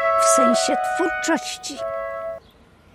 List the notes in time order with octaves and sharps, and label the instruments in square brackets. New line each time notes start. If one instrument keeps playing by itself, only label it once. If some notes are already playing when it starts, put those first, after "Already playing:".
Already playing: [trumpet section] C#5 E5
D#5 F#5
C#5 E5